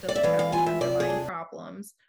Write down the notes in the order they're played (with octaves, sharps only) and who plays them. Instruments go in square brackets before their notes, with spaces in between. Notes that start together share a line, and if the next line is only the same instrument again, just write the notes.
[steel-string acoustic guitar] D5
E5
E3 F5
F5
F4 G#5
E5
C3 D5
G#4
D4